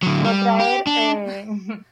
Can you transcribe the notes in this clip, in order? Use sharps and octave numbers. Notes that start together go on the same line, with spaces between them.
D3 F#3
G3
G4
D4